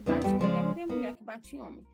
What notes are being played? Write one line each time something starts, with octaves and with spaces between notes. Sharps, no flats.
E2 C#3 B3 C4 D4 E4
E2 G3 A3 G5
C#3 F3 G#3 D5
A#3 B3